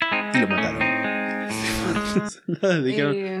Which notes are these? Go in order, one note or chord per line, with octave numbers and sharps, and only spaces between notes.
E4
G#3 C4 D#4
C4 D#4
D#4
A2 A3 C#4
C4 D#4
G#3
A2
G#3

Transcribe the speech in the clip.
y lo mataron. Los soldados dijeron, Eh.